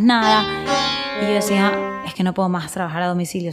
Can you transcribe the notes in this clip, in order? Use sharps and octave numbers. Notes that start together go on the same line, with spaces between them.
D#2 G4
C4 C#4
G#3
G3 C4